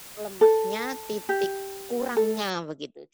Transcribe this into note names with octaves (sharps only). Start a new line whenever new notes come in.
A4
G4
A4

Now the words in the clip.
lemahnya, titik kurangnya begitu.